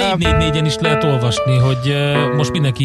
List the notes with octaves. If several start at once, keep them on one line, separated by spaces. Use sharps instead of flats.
A3
A3
D5
B2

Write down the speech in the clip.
444-en is lehet olvasni, hogy most mindenki